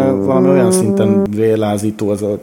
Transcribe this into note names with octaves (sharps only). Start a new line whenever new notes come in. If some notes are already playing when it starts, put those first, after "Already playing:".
Already playing: G2
F#3
G3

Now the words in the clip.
valami olyan szinten vérlázító, az